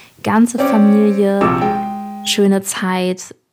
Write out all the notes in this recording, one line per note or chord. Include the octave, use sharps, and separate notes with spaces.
C4 C#4 C#5 D5
A#1 C3 D6 E6
G#3 G5